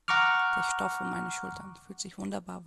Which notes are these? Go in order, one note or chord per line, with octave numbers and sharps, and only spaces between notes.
F#5 A#5 C#6 D6 F6